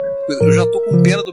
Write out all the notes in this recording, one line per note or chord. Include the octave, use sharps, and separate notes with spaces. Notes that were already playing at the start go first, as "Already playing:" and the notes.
Already playing: C#5
A2 F3 A#4
C#3 F3